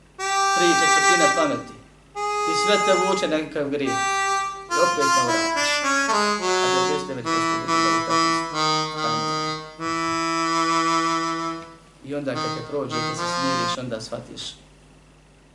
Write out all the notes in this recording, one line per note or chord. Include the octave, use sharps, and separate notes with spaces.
G4
G#4
G4
F4
F4
E4
D4
C#4
A3
G#3
F#3
E3
E3
E3
D#3
D#3
E3
D#3
D#3
F3